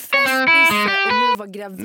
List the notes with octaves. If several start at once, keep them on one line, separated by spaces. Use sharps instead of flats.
C#5
C4
E4
G#3
G4
B4